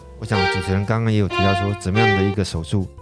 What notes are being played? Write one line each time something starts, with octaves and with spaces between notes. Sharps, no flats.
G4 A#4
F4
G4